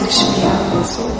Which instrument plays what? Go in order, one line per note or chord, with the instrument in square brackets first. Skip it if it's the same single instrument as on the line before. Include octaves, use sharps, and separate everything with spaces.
[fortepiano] G2 C3 G#3 F4 F5 C6
D#2 G3 E4 F4 F5 C6
B1 A2 C#3 F3 D#6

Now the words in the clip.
jetzt schwer? So,